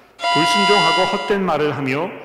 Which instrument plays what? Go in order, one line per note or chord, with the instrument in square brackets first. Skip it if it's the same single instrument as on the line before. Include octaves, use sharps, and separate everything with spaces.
[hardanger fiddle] F5 B5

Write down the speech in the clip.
불순종하고 헛된 말을 하며